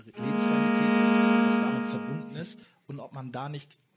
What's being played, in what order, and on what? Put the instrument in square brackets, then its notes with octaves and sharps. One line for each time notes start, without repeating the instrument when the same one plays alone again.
[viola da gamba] G#3 A#3